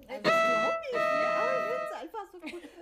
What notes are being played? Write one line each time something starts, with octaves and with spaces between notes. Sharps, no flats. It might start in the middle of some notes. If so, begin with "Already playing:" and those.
E5
D#5 E5